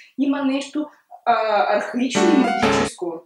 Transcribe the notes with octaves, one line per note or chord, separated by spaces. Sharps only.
G3 A3 D4 F#4
F5 F#5
G#1 C#2 G#3 C#4 A4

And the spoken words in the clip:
има нещо а, архаично и магическо.